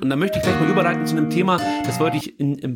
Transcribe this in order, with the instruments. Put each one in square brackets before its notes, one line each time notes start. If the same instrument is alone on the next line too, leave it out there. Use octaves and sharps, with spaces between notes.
[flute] D#5
[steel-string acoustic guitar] D#3 A#3 [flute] F#4
[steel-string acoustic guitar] D4 A4 [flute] F5
[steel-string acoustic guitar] B2 F#3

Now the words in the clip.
Und da möchte ich gleich mal überleiten zu einem Thema, das wollte ich in, im